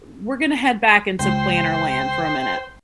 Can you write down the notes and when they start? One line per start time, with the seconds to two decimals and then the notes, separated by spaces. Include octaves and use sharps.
1.19 C#2 C5 G5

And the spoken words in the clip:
we're gonna head back into planner land for a minute.